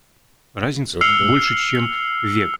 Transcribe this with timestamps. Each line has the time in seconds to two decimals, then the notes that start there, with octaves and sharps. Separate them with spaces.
1.01 E6 F6 C7 C#7 F7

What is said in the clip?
Разница больше, чем век.